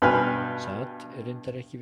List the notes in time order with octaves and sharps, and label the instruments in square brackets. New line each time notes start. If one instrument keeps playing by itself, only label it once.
[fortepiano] G2 B2 B4 G#5 F6